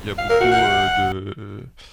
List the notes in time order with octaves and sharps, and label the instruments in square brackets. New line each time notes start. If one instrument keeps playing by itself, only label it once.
[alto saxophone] F5
A#4
F#4
F#5